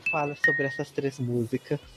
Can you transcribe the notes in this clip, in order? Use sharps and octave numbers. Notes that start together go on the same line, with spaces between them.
E7
A#6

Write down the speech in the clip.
Fala sobre essas três músicas.